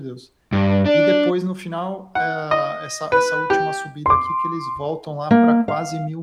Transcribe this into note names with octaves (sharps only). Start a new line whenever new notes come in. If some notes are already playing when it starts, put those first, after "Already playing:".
G2
D4
F#5
D#5
B4
G4
C6 D6
A#3
F5